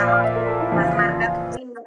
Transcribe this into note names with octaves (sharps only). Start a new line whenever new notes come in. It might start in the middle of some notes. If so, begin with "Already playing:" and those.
Already playing: A#2 F3 D5 E5
F5
E5
A#4
A4
E4
F2 C#3 E3 F4
F4
F4
F4
F4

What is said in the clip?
abajo las marcas. Sí,